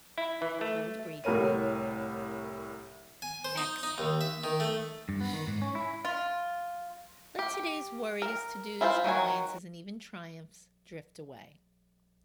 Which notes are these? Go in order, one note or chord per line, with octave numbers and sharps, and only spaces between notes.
E4
E3
A3
C2 A2 A#4 C#5 D#7
G#5
C5
D#4
D#4
D#2
E5
D#3
A3
G2
B3
D#3
G#2
C#4
E4
F4
G4
A#4
E4 F4 A4 C5
D#3 F#3 F#4 G#5